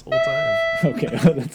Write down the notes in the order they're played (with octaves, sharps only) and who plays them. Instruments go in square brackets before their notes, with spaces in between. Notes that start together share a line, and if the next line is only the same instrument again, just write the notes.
[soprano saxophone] E5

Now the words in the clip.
whole time. Okay, that's